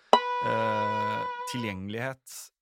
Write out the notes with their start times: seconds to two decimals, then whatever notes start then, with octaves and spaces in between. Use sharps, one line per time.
0.13 B4 B5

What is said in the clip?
eh, tilgjengelighet.